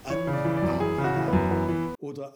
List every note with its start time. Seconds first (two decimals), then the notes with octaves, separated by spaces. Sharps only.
0.10 E3 C#5
0.27 C#3
0.33 D5
0.44 E3
0.57 D5
0.62 F#2
0.80 E3 G#4
0.98 C#3
1.04 F#4
1.16 E3
1.28 F#2 B3
1.51 E3 B3
1.69 E3